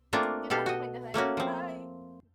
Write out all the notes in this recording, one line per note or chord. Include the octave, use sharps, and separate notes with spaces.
A3 A#3 C4 D4 F4
B2 G4 A4 F5
F#4 D#5
A3 A#3 C#4 F#4
F3 C4